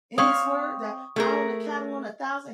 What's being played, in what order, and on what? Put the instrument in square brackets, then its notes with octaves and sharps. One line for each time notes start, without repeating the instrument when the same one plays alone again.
[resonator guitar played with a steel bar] C4 C#5 F5 [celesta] C#6 D#6
[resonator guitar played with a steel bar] A3 G#4 A#4